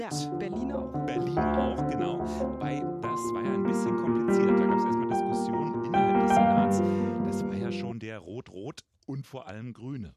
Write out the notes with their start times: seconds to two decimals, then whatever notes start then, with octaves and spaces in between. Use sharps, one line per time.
0.11 D3
0.32 F3
0.52 D2
0.74 C4
0.94 D3
1.16 F3
1.37 D2
1.57 C4
1.78 D3
1.99 F3
2.19 D2
2.40 C4
2.62 D3
2.81 F3
3.03 A#2 C6
3.24 A#2
3.45 G3
3.65 A#3
3.86 A#2
4.07 A#2
4.28 G3
4.49 A#3
4.69 A#2 A#5
4.90 A#2
5.11 G3 G5
5.32 A#3
5.53 A#2 A#5
5.74 A#2
5.94 G3 G5
6.15 A#3
6.30 G5
6.37 G2 F5
6.57 G2
6.78 F3
6.99 A#3
7.20 G2
7.41 G2
7.61 F3